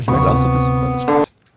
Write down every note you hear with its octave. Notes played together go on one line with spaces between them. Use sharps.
D2 C3 B3 C4 C#6
D3